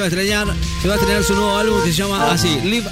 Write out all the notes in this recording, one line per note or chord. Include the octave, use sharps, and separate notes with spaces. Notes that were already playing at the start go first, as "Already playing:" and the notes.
C2 E3 C6
A#4
B1 A#2
D3 A#3 D4 G#5 D6 G6
A2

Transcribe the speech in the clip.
va a estrenar, se va a estrenar su nuevo álbum que se llama así, Live